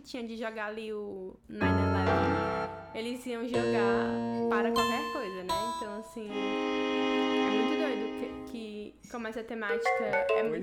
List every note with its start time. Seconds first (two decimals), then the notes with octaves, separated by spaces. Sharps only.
1.61 F#2 A4 F6 G#6 D#7
2.06 C2 E3 G4
3.54 A#2 A#3
4.76 A5 C6
5.49 E4
6.30 C4 D#4 G#4
9.69 A#4 F#6
9.85 C5 F#5 C#6 A6 B6 C7
10.13 C#5 A5 F#6 C#7
10.29 A4 E5 C6 E7 F7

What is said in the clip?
tinha de jogar ali o 9-11, eles iam jogar para qualquer coisa, né? Então, assim. É muito doido que, que como essa temática é muito